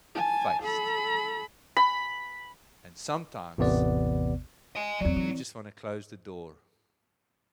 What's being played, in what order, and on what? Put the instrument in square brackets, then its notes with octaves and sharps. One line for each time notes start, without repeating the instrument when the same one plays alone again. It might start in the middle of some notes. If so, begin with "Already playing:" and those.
[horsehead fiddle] G#5 A5
A4 B5
[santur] B5
[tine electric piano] A1 E2 C3 B3 D5
[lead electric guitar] D#5 G#5
[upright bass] G1 E2 [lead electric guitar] F#3 [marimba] C4 D5
[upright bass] E3